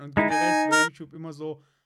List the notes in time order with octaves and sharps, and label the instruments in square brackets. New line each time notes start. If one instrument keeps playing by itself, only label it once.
[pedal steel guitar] G#3 D#4 E4
[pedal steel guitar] D#4 [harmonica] G#5
[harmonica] A#4